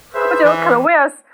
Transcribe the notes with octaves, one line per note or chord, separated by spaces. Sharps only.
G#4 B4 C5 E5
E3